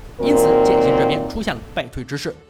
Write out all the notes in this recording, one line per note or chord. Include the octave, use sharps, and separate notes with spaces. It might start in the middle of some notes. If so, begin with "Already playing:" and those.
A#2 D#3 F#3 C4 A#4